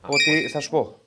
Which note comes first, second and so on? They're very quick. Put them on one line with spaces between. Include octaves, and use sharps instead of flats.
D7 D#7 A#6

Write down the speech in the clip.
Α, Ότι θα σου πω.